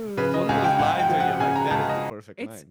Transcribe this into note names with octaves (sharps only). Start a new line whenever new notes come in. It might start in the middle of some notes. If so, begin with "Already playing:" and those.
C#3 B4
D#5
C#2 G#5
G5
C#2 F#5
G5
F3
F#5
C#3 G#5
A#5
C#2 A5
D#5